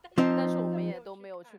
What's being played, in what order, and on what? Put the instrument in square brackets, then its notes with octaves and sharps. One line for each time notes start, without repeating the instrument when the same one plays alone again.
[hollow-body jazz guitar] F3 C4 D#4